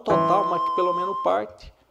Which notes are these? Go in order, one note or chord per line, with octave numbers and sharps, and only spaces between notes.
E3 C6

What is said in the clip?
total, mas que pelo menos parte.